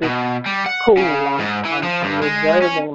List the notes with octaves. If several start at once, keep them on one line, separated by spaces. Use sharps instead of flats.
B2
G3
F#5
C#3
G#2
E3
F3
G2
G#3
C#4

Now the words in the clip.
it cool. I'm I'm I'm reserving